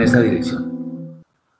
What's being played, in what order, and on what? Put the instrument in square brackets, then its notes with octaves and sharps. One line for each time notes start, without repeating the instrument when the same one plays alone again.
[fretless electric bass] E3 B3 C4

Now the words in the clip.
esa dirección.